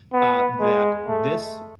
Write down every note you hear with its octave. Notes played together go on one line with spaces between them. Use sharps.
B3
G#3
A3